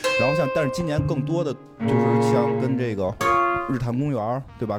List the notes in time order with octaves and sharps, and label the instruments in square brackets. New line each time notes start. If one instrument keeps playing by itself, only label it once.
[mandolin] C5
[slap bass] D3 C#4
[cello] A#2 [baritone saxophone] C#3
[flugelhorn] F4 [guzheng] C#5 [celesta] D#6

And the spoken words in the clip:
然后像，但是今年更多的就是像跟这个日坛公园，对吧？